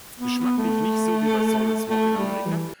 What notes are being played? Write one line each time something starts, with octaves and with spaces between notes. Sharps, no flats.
B3
B3
A3
A3
G3
E3